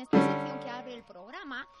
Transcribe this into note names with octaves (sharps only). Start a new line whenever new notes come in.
D3 G3 C#4